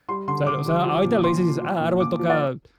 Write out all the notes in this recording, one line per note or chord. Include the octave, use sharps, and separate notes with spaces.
G3 C6
D3 C6
D3 D6
G3
F3
A#2
A#2 C6
F3
F3
A#2
A#2 D6
F3
D5